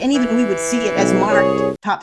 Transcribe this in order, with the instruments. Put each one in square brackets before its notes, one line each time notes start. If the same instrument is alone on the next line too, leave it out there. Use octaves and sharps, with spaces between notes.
[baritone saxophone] E3
[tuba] B1
[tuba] C2 [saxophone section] G#4 C#5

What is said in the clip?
and even we would see it as marked top